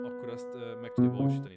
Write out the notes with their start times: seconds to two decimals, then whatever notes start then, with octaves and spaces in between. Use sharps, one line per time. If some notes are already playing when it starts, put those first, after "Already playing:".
Already playing: B3
0.98 B2
1.19 C#3